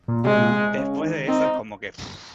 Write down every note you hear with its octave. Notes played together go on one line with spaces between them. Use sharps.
A#2
C3 G#3
A#2
C3
C#3
D#3
C4 D#4